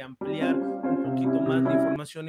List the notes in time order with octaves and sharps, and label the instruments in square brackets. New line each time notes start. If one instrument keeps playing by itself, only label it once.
[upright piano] G3
C#4 F4 C5
G3
C#4 F4 C5
C3
G3 C#4 E4
C3
G3 C#4 E4